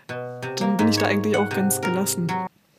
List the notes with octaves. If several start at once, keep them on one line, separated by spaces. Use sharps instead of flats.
B2
C3
A#3
G#2
C#5
F#5
C3
A#4
F#3